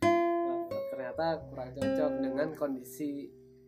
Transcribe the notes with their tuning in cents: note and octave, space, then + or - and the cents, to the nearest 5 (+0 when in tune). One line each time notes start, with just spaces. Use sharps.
F4 -35
C#5 -20
C4 +35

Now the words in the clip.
Eh, ternyata kurang cocok dengan kondisi